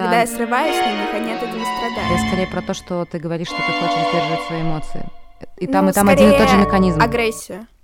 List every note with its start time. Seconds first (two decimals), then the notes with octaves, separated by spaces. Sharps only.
0.24 A#3 D4
0.62 F4 G#4 A#4 C#5 D#5 F#5
0.93 D#4 E4
1.26 F3 A3 F#4 C#5
1.55 F#5 A#5 B5
1.95 A1 D2 C#4 F#4 C6 A6
3.46 B3 D4 B4 F5 C6 C#6
6.00 A1 D3 F3 C#4 F#4 D#5 C#6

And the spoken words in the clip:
когда я срываюсь на них, они от этого страдают. Я скорее про то, что ты говоришь, что ты хочешь сдерживать свои эмоции. И Ну, там, и там один и тот же механизм. Агрессию.